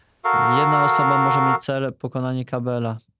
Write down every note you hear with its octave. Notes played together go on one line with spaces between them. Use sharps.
F#4 A4 A#4 F5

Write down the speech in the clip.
jedna osoba może mieć cel pokonanie kabela,